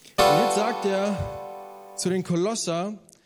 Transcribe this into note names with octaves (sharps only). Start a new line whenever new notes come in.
G3 B3 D4 F4 F#4 A4